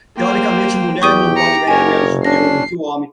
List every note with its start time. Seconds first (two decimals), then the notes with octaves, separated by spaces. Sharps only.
0.17 A#3 C5 G5
1.02 E2 G4 G5 C#6 D#6 G6 D#7
1.36 A#5 C#7
1.68 F#1 A#4 C#5 G#5
2.25 C#4 D4 A#6 C7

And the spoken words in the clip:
Teoricamente, mulher não pode ganhar menos do que, do que o homem.